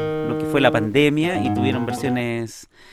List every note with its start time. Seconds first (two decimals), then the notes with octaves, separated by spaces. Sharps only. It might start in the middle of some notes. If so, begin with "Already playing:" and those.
Already playing: D#3
1.23 F3
1.35 G#2
1.45 G#2
1.56 G#2
1.72 A#2
1.90 B2
1.97 A#2
2.04 B2